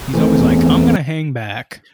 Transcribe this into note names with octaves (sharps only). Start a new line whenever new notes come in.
E3 A3 C4
E2
E3 A3 C4